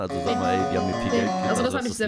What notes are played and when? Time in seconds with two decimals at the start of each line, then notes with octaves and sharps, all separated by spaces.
0.10 C#3
0.27 B3
0.44 B3
0.60 C#3
0.76 G#3
0.93 A#2
1.10 C#4
1.27 F#3
1.43 A#2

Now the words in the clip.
Also sag Nee. mal, ey, die haben mir viel nee, Geld ge- also das habe ist ich sehr